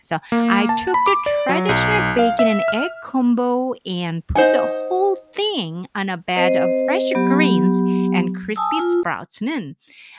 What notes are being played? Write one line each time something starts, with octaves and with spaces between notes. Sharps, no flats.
A#3
A5
B5
D6
D5
F#3
B1
F5
E5
F6
D#4 C5 F#5 G#5
C4 C5 D#5
F#3 B3 G4
G#5 A5 D#6 E6
F4